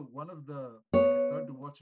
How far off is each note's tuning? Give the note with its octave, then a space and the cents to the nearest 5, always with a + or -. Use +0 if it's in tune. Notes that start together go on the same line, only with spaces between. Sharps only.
B3 +0 C#5 +5